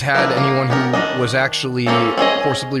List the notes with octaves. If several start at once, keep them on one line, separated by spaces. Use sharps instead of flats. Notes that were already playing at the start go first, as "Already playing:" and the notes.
F3 D4 E4 A#4 C5
A#3
B3 G4 A#4
D#3 A#3 D4 D#5
A#3 C4 C#4 A4
C4 C#4 G#4 D#5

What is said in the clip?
had anyone who was actually forcibly